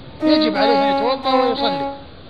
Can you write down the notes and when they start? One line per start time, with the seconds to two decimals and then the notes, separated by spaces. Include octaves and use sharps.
0.22 D#4
0.56 C#4
1.24 C4
1.58 C#4